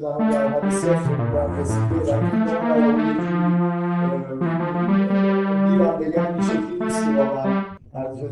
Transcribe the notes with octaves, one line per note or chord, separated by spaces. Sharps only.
A3
G3
E3
C3
A#2
E2
F2
A2
F2
A2
F3
A3
A3
A#3
A#3
A3
F3
F3
E3
F3
F3
G3
G3
F3
G3
A3
A3
G3